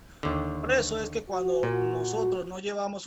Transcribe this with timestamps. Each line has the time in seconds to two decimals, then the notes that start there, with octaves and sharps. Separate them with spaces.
0.23 D#2 D3
1.29 F#4
1.63 A#2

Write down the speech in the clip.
Por eso es que cuando nosotros no llevamos